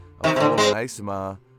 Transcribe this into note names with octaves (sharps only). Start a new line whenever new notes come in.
C3 D#3
C3
D3
G#3 C4